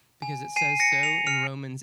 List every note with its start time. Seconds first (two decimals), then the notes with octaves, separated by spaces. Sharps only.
0.22 G#5
0.56 G#5 C7 D#7
0.80 A#6 C#7
0.92 G#5
1.03 C#7 F7
1.26 F6 C#7 F7